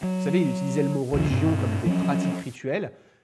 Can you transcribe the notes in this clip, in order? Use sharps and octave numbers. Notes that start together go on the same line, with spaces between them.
F#3
C2 F2 F3
G2 B2 C4
F3 F#3 C4 C#4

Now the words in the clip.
Vous savez, il utilisait le mot religion comme des pratiques rituelles.